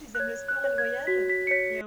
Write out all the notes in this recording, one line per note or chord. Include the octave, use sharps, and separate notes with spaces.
F#6
C#5 G#6
F#6
C#5
G#6
F#4 B6
B6
C#7
C#5 B6